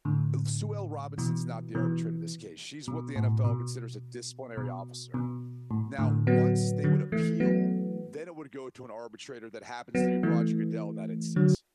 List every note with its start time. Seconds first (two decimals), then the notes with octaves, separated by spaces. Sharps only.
0.05 A2 D3
1.18 B2 E3
1.75 B2 E3
2.88 B2
3.16 A2
3.44 B2
4.57 B2
5.14 B2
5.71 A2
5.98 A2 D3
6.27 F#3 B3
6.84 D3 F#3
7.12 E3 A3
7.40 F#3 B3
9.95 F#3 B3
10.23 E3 A3
11.36 D3 F#3